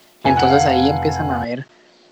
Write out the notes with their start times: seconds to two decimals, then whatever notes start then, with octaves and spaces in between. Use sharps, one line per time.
0.24 F1 G#5
0.37 F#5
0.50 F5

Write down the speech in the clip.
entonces ahí empiezan a ver,